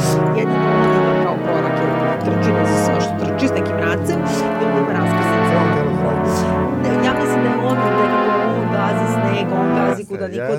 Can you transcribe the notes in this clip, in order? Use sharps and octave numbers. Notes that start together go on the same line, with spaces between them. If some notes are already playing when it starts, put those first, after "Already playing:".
Already playing: C3 D#3 F#3
D#3 F#3 A3 C#4 F#4
C3 E3 G3 A#3 D#4
G#2 F3 A#3 D#4
G2 E3 G#3
C#3 F3 A3 D4
A2 F3 A3 D4 F#4
F2 D3 F#3 A3
B2 G#3 B3 D4
B2 G#3 C4 F4
A#2 F3 A3 D4
E3 G3 B3